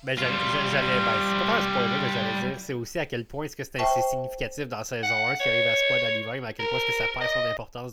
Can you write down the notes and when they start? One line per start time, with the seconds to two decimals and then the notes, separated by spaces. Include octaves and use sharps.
0.18 G3 F4
3.78 C5 E5 G5 A5 C#6
5.03 F#5
5.40 C#5
6.59 A#4
7.21 D#5